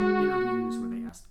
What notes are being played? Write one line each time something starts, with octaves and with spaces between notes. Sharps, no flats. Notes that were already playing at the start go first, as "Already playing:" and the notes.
Already playing: G#3 F#4
A#3